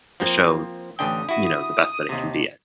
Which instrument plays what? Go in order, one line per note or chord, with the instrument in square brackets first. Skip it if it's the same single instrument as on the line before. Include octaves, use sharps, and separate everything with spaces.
[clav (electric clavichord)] F3 A#3 C4
[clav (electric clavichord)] A1 D3 G5 [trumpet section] D#6
[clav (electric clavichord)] E4 F#4
D#2 C3